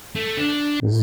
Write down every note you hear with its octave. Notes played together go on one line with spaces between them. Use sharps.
A3
D4